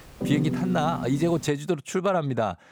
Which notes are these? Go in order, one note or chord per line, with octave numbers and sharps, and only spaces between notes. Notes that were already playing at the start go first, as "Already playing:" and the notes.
C3 D#3 F3 G3 B3 C#4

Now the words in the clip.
비행기 탔나? 아, 이제 곧 제주도로 출발합니다.